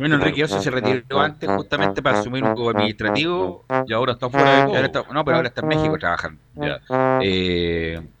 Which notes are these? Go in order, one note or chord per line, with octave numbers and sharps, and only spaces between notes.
F#2
G2
G#2
G2
G2
G2
G#2
A2
G#2
G#2
F#2
C3
C#3
E3
D#3
D3
C3